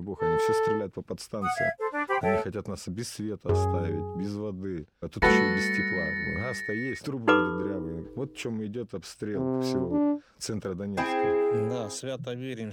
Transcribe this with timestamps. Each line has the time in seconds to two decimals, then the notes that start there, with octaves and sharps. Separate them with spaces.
0.19 A4
1.42 F#5 D#6
1.56 E5 F5 G#6
1.79 A4 C5
1.91 D4
2.09 G4 C5 G5 B5
2.22 A4 C#5 E5 G5
3.49 F#2 G#4
5.22 G3 A3 F#4 A4 B4 A6 A#6 C#7
7.28 D#4 G4 A4 B4 B5 D6
9.35 C3
9.91 D4
10.97 C4 E4 G#4